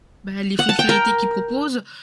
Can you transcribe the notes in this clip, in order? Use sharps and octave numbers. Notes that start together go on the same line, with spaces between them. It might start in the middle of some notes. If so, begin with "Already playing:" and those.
F#5
A5
G5
A#4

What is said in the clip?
bah, les fonctionnalités qu'ils proposent,